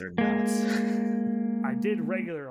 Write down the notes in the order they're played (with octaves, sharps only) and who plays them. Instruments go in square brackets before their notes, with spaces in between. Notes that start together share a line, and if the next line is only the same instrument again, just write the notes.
[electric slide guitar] G#3 A#3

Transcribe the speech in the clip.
are nuts. I did regular